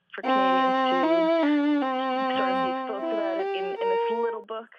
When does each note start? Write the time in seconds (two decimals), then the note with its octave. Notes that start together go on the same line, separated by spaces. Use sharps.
0.25 C4
1.03 E4
1.43 D4
1.82 C4
3.00 E4
3.39 G4
3.79 A#4